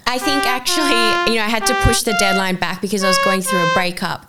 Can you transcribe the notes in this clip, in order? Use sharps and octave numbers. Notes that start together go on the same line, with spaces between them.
G4
F4
G4
F5
C#5
C5